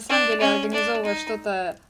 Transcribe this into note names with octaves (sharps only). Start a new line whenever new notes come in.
D4
C#4
D4
D#4